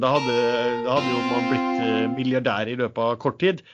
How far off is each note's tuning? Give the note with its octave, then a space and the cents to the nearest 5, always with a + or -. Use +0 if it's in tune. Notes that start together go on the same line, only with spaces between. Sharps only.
A#4 +10 A5 +0
C4 +0 F4 +0